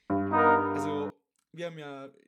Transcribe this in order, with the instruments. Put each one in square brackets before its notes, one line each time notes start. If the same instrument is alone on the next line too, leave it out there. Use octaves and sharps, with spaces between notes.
[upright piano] G2
[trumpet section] B3 D#4 A#4